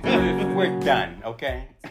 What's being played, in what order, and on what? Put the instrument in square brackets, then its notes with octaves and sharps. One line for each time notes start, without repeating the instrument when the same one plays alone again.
[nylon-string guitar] C#3 F#3 A#3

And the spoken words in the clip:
we're, we're done okay